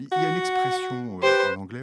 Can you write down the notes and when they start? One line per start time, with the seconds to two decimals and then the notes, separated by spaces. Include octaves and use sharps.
0.12 F#4 F#5
1.23 G4 B4 C5